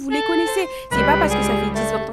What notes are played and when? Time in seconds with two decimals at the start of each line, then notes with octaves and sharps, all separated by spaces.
0.11 A4
0.46 C5
0.92 C#2 G3 B4
1.30 G#4
1.75 A3